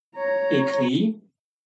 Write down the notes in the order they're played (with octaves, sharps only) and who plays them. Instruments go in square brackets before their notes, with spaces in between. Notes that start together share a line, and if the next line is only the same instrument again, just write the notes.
[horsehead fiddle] C#5 A#5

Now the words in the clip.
écrit